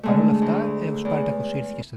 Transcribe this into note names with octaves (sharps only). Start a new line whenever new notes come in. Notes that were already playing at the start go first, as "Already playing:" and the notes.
D3 G#3 A3
D2
E2